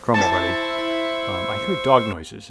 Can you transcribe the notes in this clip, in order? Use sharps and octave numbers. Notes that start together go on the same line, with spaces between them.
E4 C5 A5 C#6 E6